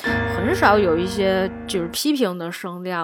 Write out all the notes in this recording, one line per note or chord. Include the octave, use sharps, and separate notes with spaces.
G#1 D#2 A#3 A6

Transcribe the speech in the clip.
很少有一些就是批评的声量。